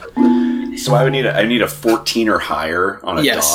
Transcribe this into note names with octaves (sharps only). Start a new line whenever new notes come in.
B3 C#4 E4 F4
D3 G#5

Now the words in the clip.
so I would need a, I need a 14 or higher on a Yes.